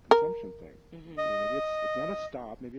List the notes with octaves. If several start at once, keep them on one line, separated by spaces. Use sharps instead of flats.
A#4
D#5